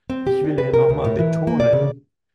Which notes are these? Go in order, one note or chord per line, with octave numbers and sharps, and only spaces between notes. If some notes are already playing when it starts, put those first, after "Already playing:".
C4
G4
D4
B4
A#4
D2
A2
E3
A#3
D5
C#3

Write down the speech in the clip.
ich will hier nochmal betonen,